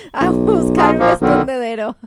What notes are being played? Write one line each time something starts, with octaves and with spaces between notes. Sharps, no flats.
B1
F4 G#4
A#2 F3 A#3
B1 D3 D#3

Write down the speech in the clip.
a buscar un escondedero.